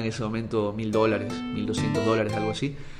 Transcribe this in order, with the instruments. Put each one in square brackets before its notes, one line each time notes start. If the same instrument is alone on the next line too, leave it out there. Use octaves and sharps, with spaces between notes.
[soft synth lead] C#5 [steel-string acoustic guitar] D5
[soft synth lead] B3
[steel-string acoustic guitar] A4
D3
E4 A#4
[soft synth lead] E3 [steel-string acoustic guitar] C5 G5